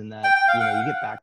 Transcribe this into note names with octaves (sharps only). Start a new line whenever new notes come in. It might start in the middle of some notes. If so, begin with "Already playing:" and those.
G5
G5
F5
F#5